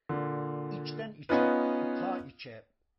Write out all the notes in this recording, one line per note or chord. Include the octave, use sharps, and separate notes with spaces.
A#2 D3
B3 C#4 D#4 F4 B4